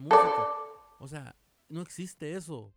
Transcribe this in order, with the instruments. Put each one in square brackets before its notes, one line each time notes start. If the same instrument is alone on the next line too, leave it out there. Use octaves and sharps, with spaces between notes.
[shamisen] A4 D5